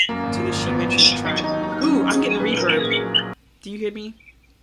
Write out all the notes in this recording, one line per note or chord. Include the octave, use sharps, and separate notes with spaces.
F#2 A#3
G#1
F3
G#1
F3 B3
G#1
F3
G#1
F#3 D#4
D#2
D#4
D#2
D#3 D#4
F#3 C#4
F#3
F#3 G#4
F#3
A#1 B4
A#2 A#4
A#2
A#1 G#4
F#3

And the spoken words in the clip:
to the She Ventures tribe? Ooh, I'm getting reverb. Do you hear me?